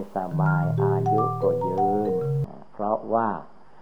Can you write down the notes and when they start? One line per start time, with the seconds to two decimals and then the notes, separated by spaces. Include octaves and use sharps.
0.31 D#3
0.46 F6
0.63 A#2
0.78 G4
1.06 F#5
1.18 D6
1.42 B4
1.61 A#5
1.78 F#5
2.05 A#4
2.21 C#3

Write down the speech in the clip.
สบายอายุก็ยืนเพราะว่า